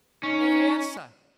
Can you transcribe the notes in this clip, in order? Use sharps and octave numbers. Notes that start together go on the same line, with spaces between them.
C#4 D#4